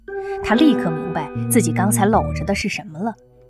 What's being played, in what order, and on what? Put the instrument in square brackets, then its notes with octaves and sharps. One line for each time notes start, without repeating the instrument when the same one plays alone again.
[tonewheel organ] G4
[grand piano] B3
[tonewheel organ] A#2
D#2 D5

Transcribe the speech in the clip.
他立刻明白自己刚才搂着的是什么了。